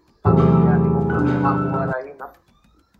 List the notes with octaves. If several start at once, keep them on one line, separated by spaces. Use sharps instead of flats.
E2 C3 F#3 A3 E6
D6
E6
F#6
C3 F#3 B3 D4 E6
E6
E6